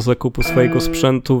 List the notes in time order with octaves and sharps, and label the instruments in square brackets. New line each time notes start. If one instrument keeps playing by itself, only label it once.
[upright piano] E3 D7